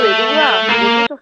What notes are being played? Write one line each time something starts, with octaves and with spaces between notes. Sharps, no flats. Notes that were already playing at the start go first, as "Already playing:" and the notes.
Already playing: A3
A#3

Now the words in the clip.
de duda de que ellos